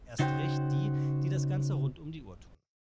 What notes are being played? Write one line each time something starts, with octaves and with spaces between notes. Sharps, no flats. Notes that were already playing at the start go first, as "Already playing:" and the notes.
C#3 D#4 F#4 C5 F#5 G5